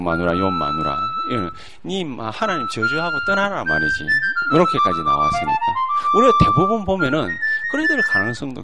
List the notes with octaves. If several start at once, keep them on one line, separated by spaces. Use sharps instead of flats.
F6
E6
E6
F6
G6
A6
G6
F6
E6
E6
D6
E6
D6
D6
F5
A5
A#5
C6
D6
D6
F6
A#6
A6
A#6
A6
A6
A6